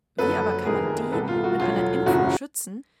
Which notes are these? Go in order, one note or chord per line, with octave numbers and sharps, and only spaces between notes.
F#1 F2 D3 F#3 A4 B4
F1 F2 C3 D#3 G#4 A#4
C2 B2 G3 A4 B4
F4
F#4
E1 D2 D3 F#3 F4
F#1 F#2 C#3 E3 F#4